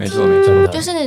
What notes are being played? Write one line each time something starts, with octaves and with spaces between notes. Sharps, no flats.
G4